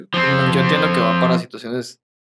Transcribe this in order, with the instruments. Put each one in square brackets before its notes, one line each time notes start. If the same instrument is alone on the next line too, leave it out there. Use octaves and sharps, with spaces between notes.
[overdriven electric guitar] F3 C4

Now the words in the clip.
continúa, Yo entiendo que va para situaciones